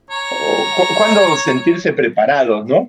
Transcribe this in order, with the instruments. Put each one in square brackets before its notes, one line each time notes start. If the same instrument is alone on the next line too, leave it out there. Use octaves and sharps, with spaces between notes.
[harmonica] C#5 A#5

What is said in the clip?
o cuándo sentirse preparados, ¿no?